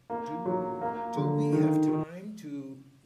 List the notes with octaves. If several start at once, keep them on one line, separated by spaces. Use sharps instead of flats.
A#3
F#3
A#3
D3
D#3
D#3